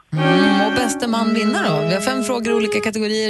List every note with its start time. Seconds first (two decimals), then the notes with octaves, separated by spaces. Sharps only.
0.17 C#4 D4 F#4 G5
1.10 G#3 E5
2.48 G#4